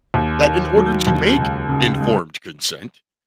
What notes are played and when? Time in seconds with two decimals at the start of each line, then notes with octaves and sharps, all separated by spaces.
0.14 D#2
0.45 D#3
0.76 F#3
1.07 D#2
1.38 C#2
1.69 C#3
2.00 G#3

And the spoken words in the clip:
that in order to make informed consent,